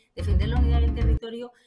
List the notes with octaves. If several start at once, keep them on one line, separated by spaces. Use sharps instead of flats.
F2
C2
C#3
C#2
E4
C#2
B1